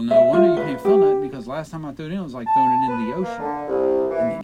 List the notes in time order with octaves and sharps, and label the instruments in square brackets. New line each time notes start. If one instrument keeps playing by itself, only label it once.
[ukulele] E5
F4
B4
G4
[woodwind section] A5
B4
A#3
D3
C2
E3